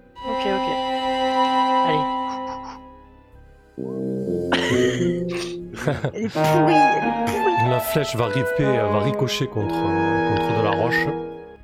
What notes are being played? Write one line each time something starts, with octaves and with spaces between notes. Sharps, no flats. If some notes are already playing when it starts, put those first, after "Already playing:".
C4 B5
C2
F2
B2
F3
D#3
G#5
A#3
A5
E5
B4
G#3
E2 A#4 G#5